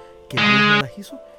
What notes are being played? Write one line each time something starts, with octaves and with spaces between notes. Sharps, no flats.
G#3